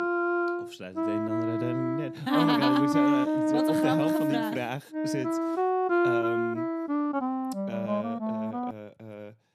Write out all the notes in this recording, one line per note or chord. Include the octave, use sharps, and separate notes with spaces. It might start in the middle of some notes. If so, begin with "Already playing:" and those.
Already playing: F4
E4
E4
D4
D4
D4
D#4
D#4
E4
F#4
F4
F4
E4
D4
C#4
C4
G3
G3
G#3
A#3
A3
B3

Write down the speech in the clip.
Of sluit het een en ander uiteindelijk net. Oh my god, ik moet zeggen, op de helft van die vraag. vraag zit... ehm, eh, eh,